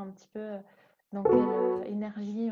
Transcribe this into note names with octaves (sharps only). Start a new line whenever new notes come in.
B3 F#4 A4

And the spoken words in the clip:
un petit peu dans quelle énergie